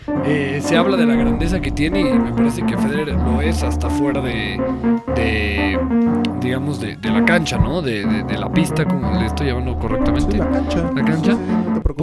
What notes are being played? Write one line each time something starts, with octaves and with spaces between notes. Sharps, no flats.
D4
F#2 D3 C4
D4
A#3
C4
A#3
F#2 D3
D4
C4
C2 A#2 A#3
A#3
A3
G3
A3
G3
D#2 D3 F#3
G3
A3
A3
D4
D4
D2 C3
C4
A#3
D#2 D3 C4
D4
C4
A#3
F#2 D3
D2 D3 A3
A#3
A3
G3
D2 C3 A3
G3
F#3
D#3
F#3
D#2 D3 G3
F#3
G3
C4
D#2 D3 D4
C4
D4
D4
C4
F#2 D3 A3
A#3
A3
A3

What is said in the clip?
eh, se habla de la grandeza que tiene y me parece que Federer lo es hasta fuera de, de digamos, de, de la cancha, ¿no? De, de- de la pista, como le estoy llamando correctamente. Sí, la cancha. ¿La cancha? Sí, sí, sí, no te preocupes.